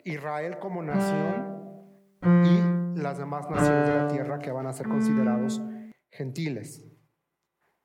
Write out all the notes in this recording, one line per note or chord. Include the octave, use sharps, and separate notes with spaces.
G3
F3
D3
A3